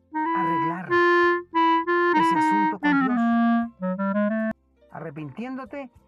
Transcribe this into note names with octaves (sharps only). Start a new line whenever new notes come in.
D#4
E4
F4
E4
F4
D#4
E4
D#4
D4
C#4
C4
B3
A#3
F#3
G3
G#3
A3